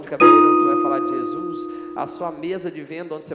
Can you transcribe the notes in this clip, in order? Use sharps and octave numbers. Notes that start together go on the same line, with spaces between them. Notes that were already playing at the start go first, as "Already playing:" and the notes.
D#4 F4 B4 D#6 D#7